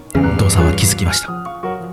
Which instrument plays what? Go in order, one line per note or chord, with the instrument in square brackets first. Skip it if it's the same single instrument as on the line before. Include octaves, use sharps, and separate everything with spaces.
[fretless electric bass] E2 [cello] G2 F5 [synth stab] C#3